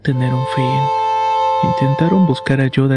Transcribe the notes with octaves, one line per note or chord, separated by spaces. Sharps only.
A4 C5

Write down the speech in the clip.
tener un fin. Intentaron buscar ayuda